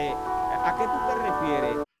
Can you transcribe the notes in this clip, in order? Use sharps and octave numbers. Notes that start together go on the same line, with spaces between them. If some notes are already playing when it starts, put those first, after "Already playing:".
Already playing: A3 D4 F#4 A4 B4
E3 E4
E3 F#4
E3
B3
B3
A3
A3
D4
D3 A4
D4 F#4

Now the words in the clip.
¿A qué tú te refieres?